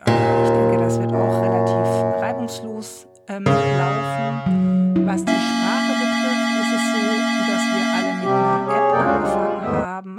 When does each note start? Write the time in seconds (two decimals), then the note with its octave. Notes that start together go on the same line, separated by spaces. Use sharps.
0.07 D#2 A#2
1.12 F#2
3.46 C#3
4.46 F#3
4.96 E4
5.27 A#3 C#4 E5
8.24 C3 G3 G4
8.67 G#4 C#5
8.92 F#2 C3 A#3 A4 D5 G5
9.05 D2 C#4 D4 F4 F#4 F5
9.19 G3 G#3 F4
9.63 E2 G#2 D#3 A3 B3 E5